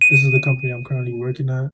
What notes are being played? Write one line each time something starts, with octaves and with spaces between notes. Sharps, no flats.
D#7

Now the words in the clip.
This is the company I'm currently working at.